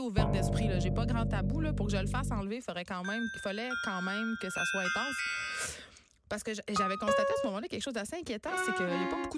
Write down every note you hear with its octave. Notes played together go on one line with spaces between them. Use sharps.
G1 A#2 C#3
G6
F6
F#6 G6 D#7 E7
D#6 F6 G6 C7
B6 C#7 D#7
D#6
C#5
F#4 F#5
C#4 F4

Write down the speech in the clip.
ouverte d'esprit. Là. J'ai pas grand tabou. Pour que je le fasse enlever, il faudrait quand même, il fallait quand même que ça soit intense. Parce que j'avais constaté à ce moment-là quelque chose d'assez inquiétant, c'est qu'il n'y a pas beaucoup